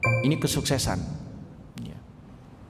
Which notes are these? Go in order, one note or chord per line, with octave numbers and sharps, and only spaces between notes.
A#2 C5 D7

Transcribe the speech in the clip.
Ini kesuksesan. Ya.